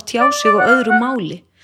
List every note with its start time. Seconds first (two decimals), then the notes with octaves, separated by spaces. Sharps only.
0.21 D5
0.45 D5
0.59 F#5
0.67 F5
0.90 F#5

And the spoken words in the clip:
að tjá sig á öðru máli